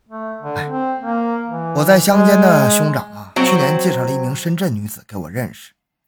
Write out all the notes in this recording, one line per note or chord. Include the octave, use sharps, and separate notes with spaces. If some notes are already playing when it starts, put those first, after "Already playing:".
A3
D3
C4
A#3
E3
G#3
F#3 C4